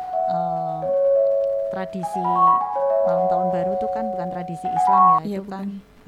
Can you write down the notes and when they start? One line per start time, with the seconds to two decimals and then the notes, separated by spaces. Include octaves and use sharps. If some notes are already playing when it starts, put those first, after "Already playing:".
Already playing: F#5
0.13 E5
0.82 C#5
0.93 C#5
1.05 C#5
1.16 E5
2.03 G#5
2.14 F#5
2.24 B5
2.36 C#6
2.47 B5
2.61 G#5
2.76 C#5
2.90 E5
3.05 F#5
3.19 F#5
3.34 C#5
3.64 F#5
4.65 F#5
4.76 G#5
4.87 B5
4.93 C#6
4.98 B5